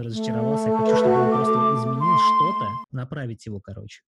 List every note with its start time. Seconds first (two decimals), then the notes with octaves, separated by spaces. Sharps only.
0.12 A3
0.86 B4
1.04 F#4
1.31 D6
2.01 C6